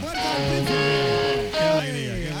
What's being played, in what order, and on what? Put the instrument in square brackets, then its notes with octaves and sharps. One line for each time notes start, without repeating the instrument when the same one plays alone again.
[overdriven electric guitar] A#4 F#5
C#3
[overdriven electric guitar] F4 C#5 [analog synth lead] G#4
[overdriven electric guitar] D#4 [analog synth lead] D#5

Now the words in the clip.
Puerta del Príncipe. Vámonos. Qué alegría.